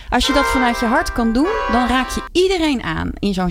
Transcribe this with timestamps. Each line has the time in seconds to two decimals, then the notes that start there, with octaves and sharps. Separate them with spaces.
0.23 C4 E4 G4 A#4 C5
1.42 C4 E4 G4 B4 C#5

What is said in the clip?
Als je dat vanuit je hart kan doen, dan raak je iedereen aan in zo'n